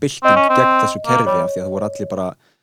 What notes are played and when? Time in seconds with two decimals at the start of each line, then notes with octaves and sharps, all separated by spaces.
0.24 C4 D#5
0.36 C#4
0.50 C4
1.07 A#3
1.26 G3 C#5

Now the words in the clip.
bylting gegn þessu kerfi af því að þú voru allir bara